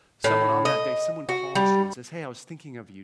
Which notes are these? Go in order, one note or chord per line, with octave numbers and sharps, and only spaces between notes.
A2
D#5
F#4
G3